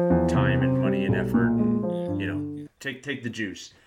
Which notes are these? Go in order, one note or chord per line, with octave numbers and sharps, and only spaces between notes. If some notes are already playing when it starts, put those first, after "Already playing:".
Already playing: F3
E2
C3
C4
G3
B1
A#2
G#3
F3
G2
D3